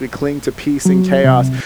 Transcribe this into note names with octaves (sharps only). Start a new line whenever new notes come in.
F#3
C3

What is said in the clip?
We cling to peace and chaos.